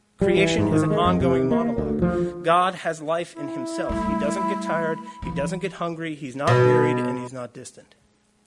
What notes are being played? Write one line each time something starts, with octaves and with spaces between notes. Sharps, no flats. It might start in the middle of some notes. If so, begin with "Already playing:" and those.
G3
E3
G#2
D#3
G#3
F2
C3
A#3
D2
F3
E4
G3 A3 B5
E3 F3
B2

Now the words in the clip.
Creation is an ongoing monologue. God has life in himself. He doesn't get tired, he doesn't get hungry, he's not wearied, and he's not distant.